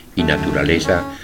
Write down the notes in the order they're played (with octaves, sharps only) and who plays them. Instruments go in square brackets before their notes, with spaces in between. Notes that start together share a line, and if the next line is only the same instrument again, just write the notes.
[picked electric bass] F#2 [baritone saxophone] A3
[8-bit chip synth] D#2 D3 D#3
[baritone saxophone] G#2
C#4